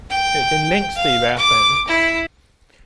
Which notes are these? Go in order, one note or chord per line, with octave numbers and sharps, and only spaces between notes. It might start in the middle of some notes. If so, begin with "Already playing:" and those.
G5
F5
D6
E4